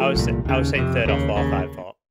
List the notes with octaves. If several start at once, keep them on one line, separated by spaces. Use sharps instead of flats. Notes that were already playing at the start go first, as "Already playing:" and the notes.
Already playing: F3 A3
C2 A#2
D#2 C#3
F2 C3
D#2 C#3
D#2 C#3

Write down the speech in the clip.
I was I was saying third or fourth. I thought.